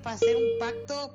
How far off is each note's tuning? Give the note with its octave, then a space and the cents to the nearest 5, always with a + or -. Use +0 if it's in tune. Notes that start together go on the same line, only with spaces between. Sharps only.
A#4 -20